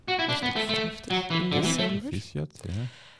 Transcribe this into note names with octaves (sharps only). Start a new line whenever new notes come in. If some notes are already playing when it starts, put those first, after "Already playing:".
F#4
E4
D4
B3
A3
A3
F#3
E3
D3
E3
A3